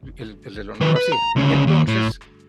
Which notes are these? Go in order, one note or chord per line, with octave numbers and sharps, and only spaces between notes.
D#3 B4
B4
A#5
D2 C#3
D#2
A2